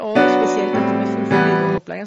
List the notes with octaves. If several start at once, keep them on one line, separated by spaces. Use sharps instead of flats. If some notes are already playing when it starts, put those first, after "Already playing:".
F#3 B3 D4 F#4
A2 G3 C4
E3 G3 B3